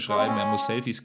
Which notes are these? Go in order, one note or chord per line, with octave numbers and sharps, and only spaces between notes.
G#3
C4
C#4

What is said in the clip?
schreiben, er muss Selfies